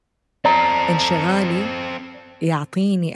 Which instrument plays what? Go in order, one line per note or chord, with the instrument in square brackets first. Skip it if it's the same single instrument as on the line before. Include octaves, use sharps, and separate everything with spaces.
[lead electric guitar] C4 A4 [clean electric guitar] D5 A#5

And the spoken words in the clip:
انشغالي يعطيني